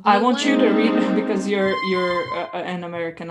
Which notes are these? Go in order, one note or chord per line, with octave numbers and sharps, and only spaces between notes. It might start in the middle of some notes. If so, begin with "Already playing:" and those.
G#3 A#3 C4 D4 D#4
C6